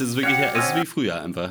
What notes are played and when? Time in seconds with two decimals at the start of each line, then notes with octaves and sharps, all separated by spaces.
0.23 F#4 G4 C#5 F5 F#5
0.55 C4 C#4 C#5 D#5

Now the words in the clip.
Es ist wirklich, es ist wie früher einfach.